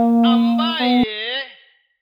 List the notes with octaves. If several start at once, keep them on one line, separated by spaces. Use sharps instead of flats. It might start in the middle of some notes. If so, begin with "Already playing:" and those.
Already playing: A#3
B3